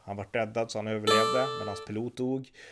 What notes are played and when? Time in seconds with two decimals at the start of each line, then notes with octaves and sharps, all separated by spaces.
1.07 A4 D5